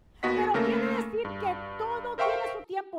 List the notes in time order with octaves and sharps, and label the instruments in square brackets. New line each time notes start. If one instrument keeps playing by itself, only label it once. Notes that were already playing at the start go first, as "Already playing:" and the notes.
[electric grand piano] D#2 B3 F#4 D#5 F#5 B6
C#3 A3 A#3 A4 A#4 A#6
G2
A#4 C5 E5 F5 G5 C#6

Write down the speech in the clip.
Pero quiere decir que todo tiene su tiempo.